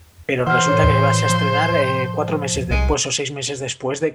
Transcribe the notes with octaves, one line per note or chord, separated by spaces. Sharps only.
E3 C5 F#5 F6
A2 C#5
F3
C2 G#3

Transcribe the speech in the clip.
pero resulta que vas a estrenar eh, cuatro meses después o seis meses después de